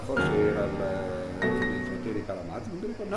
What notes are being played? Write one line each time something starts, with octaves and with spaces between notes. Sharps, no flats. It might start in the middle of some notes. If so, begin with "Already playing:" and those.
D#2 C#3 F#3 A#3 F6
B2 F#3 A3 A#6
A#6